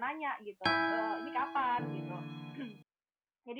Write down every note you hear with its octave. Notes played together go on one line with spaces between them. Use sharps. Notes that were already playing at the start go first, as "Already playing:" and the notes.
E4 G#5 G6
D3 E3 A#3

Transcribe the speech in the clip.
nanya gitu, e, ini kapan gitu. jadi